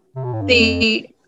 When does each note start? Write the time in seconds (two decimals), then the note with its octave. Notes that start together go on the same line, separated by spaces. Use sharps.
0.16 C3
0.24 B2
0.33 A2
0.42 G2
0.50 F2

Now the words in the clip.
the